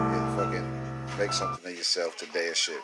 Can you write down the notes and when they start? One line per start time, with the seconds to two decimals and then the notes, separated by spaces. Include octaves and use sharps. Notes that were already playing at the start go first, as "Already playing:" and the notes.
Already playing: C2 C3 A3 C4 D6
0.12 D6
0.39 E6
1.29 E6
1.42 D6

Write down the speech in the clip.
You fucking make something of yourself today and shit.